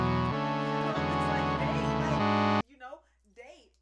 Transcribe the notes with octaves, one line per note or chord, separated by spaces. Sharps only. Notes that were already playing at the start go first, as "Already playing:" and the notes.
Already playing: E2 B2 F#3
D3 A3 C#4
E2 D3 G#3 C#4 F#4
D2 C#3 E3 A3
G#2 G#3 D4 F#4